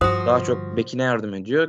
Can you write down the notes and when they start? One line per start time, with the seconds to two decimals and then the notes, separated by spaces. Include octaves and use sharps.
0.01 G2 D3 F3 F#4 C5 D#6